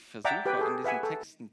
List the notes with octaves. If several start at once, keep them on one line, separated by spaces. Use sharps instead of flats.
D5 E5 F#5 G5 A#5 D6
G4 B4 G5
G#4 A4
B4 E5 F#5 G#5
A4